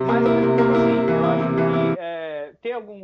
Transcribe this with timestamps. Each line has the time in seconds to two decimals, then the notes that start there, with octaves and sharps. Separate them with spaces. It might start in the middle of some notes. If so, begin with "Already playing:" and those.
Already playing: C3
0.09 A#3
0.26 E4
0.43 C3
0.58 A#3
0.75 E4
0.91 C3
1.08 E3
1.24 E4
1.41 C3
1.58 E3
1.73 E4